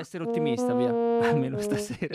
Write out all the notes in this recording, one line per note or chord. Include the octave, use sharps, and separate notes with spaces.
A#3
B3
A#3
G#3